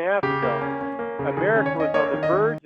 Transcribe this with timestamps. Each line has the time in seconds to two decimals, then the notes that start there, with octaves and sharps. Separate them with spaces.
0.23 C#3 G4
0.42 A#3
0.61 C#4
0.81 C#4
0.99 A#3
1.19 C#3
1.37 D#3 G#4
1.56 C#4
1.66 C#5
1.76 C#4 D#5
1.94 A#3 C#5
2.13 D#3
2.23 D#5
2.33 D#3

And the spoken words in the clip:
a half ago. America was on the verge